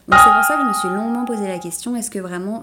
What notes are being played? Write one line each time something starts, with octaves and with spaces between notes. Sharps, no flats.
G5 G#5 D#6 F6 A#6